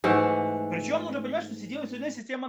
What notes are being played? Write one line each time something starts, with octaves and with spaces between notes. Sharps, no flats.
G#2 E3 A3 F#5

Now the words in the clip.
Причем нужно понимать, что судебная система